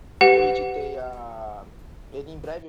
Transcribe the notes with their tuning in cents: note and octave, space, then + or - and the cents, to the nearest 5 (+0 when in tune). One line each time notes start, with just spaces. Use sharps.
G4 -15 B4 +40 F#5 -10